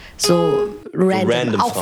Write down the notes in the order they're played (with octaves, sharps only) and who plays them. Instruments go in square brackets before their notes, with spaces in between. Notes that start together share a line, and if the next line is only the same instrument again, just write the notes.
[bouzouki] G#4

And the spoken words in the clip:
So random, random auch Frauen.